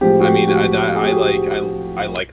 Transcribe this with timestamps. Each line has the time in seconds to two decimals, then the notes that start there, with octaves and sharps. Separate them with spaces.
0.01 A2 F3 G#3 C4 G4
0.20 F#4
0.25 G4
0.48 F#4
0.95 G#4
1.03 G4
1.11 F#4 G#4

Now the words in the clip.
I mean, I, I like, I, I like